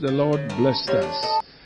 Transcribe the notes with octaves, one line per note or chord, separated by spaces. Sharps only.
F3
C#3
A3 A#4
G3 G#3 A#3 C#5
A3 D4
A4 D#5